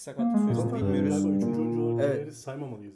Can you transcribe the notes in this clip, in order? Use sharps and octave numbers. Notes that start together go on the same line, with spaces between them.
A#3
G#3
A#2
G2
A#2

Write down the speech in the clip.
sakatlık süresini Zaten bilmiyoruz. galiba 3. oyuncu olarak Evet. evet. saymamalıyız.